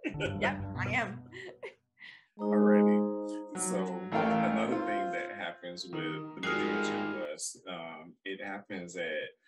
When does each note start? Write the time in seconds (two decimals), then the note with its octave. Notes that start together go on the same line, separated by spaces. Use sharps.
0.14 D3
0.25 G2
0.41 G2
0.60 G2
0.75 B2
2.39 G#3 D#4 C5 A#5
3.55 F#3
4.12 A1 A3 C#4 A#4 F5 G5
4.68 C4 F4
5.93 D#3
6.43 D#3 G3 G#3 D#4 F4 F#4 F6 C7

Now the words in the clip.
Yep, I am. Alrighty. So another thing that happens with the majority of us, um, it happens at